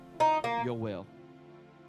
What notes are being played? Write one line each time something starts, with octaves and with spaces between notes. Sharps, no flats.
D#4
A#3